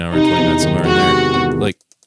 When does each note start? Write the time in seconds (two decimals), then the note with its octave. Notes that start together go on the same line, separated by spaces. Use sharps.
0.14 C3 D#4
0.38 E2
0.62 D#3
0.86 G#3 F#4
1.09 C3
1.34 E2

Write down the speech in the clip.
hour and twenty minutes, somewhere in there. Like